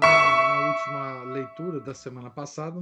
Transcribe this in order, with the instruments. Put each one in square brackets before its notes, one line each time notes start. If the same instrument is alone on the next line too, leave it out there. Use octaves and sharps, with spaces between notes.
[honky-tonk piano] E5 C#6